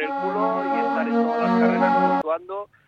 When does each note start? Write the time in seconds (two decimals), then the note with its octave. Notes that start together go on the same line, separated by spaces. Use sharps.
0.01 C#4
0.18 F#3
0.36 C#4
0.54 C#4
0.72 A#3
0.90 A#3
1.08 A#3
1.25 A#3
1.43 F#3
1.61 F#3
1.79 C#4
1.96 F#3